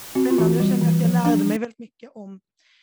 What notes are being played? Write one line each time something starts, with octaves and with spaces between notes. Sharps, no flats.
C4 F#4
F4
E3 F#4
G3
E3
F3
D4